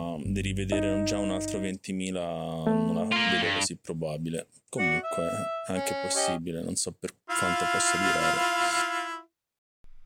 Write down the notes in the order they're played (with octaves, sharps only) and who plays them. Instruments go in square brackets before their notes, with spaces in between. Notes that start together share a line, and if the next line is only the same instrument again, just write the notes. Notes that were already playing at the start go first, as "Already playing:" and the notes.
[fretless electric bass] G1
[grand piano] D#4
[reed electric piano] A3
[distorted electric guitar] A#3 F4
G2
[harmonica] F#4 D5 F#5
E5
C#4
C#4 G4 D#5
E4 F4 F5